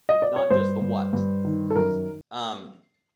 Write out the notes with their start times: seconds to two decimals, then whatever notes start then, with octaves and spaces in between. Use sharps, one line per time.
0.09 D#5
0.22 D5
0.36 C#5
0.50 G2 C5
0.81 G2
1.13 G2
1.45 D#3
1.70 A4
1.76 F#2 A#4